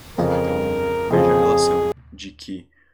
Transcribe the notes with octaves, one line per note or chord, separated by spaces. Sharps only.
F2 C#3 F3 C4 A#4
F2 C#3 F3 C4 G#4